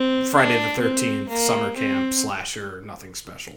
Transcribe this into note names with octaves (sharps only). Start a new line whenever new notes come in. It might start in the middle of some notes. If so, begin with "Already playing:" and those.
Already playing: C4
D4
C4
A#3
C4